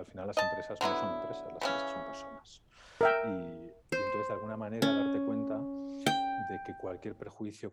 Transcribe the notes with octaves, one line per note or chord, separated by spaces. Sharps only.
D#5 A5
D3 F#3 B3 E4
C#3 E3 C#4
A#4 E5 G5
C5
C#4
G5